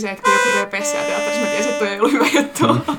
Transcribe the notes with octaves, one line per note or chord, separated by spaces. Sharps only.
B4 C5 C6
D4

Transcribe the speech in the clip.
se, että kun joku repesi siellä teatterissa, mä tiesin, että toi ei ollut hyvä juttu.